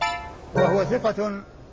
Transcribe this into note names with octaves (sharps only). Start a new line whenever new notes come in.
F5 A5 B5 E6 A6 D7
C#3 F#3 G3 A#4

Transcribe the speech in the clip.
وهو ثقة